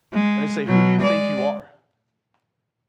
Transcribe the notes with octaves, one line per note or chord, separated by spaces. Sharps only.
G#3
B2 F#3
G#3 D5